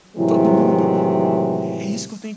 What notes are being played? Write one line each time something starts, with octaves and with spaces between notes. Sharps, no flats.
A2 C3 D#3 E3 F#3 G#3